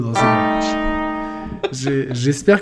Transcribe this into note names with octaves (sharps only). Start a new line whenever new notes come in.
G3 A3 D#4 G4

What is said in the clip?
dans ces cas-là. J'espère